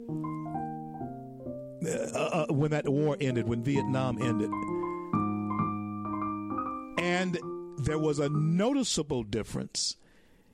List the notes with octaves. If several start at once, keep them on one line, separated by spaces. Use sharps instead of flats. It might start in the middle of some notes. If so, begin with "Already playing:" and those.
Already playing: A#3
D#3
C6
F5
A#3 G5
G5
C3 F5
C5
C3 D5
A#3
A#3
G3
F3 D#5
G#2 A#5
D#4 D6
C6
F3
C6
G#2 D6
C6
G#2 D6
D#4 D6
C6
D6
C4 D6
D#6
D6
F3 C6
F3 D6
F3 D6
D6
G#3 D#6